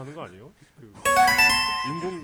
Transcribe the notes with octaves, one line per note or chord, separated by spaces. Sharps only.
C#5
F#5
B5
A5
C6